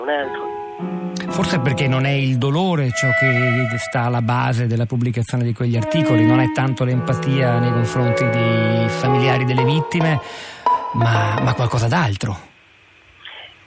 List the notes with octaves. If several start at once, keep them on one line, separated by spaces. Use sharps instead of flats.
F4 G#4 F#5 B5
F3 F#3 C4 D4
B2 E3 C4 F4 E5 B5
E5 F#5
D#4
D2 E3
C#5
F#4 G#4
A#4
F4
B5
F4
F3
D#5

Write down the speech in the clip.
un altro. Forse perché non è il dolore ciò che sta alla base della pubblicazione di quegli articoli, non è tanto l'empatia nei confronti dei familiari delle vittime, ma, ma qualcosa d'altro